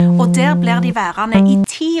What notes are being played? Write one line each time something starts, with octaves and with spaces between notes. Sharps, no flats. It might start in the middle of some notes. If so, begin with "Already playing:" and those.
Already playing: F3
G3